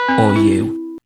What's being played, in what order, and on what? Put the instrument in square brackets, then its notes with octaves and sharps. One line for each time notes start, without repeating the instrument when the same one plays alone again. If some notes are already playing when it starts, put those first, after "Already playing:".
Already playing: [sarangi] B4
[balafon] C4
E4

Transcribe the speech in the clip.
or you?